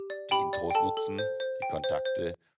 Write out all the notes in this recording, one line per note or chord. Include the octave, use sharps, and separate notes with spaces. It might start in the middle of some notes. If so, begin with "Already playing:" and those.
Already playing: G4
D5
G4 G5 B5
D5
G5
A4 A5
A4
C5
C5
G5
C5
C5